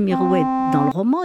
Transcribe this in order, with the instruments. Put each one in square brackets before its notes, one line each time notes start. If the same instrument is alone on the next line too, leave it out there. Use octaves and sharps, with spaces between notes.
[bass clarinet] C4